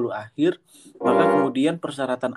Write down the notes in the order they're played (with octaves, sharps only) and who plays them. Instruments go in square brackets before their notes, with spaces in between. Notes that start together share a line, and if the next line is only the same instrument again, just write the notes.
[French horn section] G2 G3 C#4 F4 A#4